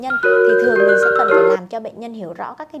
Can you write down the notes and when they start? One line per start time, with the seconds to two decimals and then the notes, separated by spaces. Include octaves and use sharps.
0.10 F6
0.23 F#4 A#4 C#5 F#6
0.49 G6
0.64 G6
0.75 G4 A#4 D5 G6
0.89 F#6
1.03 F6
1.16 E6
1.28 E4 G4 A#4 C#5 F6